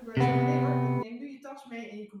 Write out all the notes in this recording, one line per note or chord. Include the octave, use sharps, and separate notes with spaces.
C3 B3